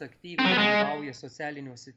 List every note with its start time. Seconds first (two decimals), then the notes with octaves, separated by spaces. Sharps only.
0.39 C4
0.45 F#3
0.52 B3
0.58 G#3